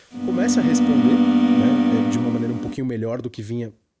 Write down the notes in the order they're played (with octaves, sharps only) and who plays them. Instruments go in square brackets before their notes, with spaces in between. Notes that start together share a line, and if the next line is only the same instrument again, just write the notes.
[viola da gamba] G2 A#3 B3